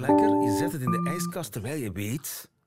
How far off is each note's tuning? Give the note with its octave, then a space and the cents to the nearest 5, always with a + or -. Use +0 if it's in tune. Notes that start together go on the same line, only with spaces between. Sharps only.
D4 +0 G4 +0 A5 +0
F3 -20 D6 +30